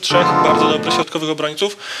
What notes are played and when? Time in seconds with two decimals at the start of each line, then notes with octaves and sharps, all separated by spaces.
0.10 D3 G#3 B3 F4 A4
0.20 F3
0.29 D3
0.38 B2
0.48 A2
0.85 B3 F4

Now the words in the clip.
trzech bardzo dobrych środkowych obrońców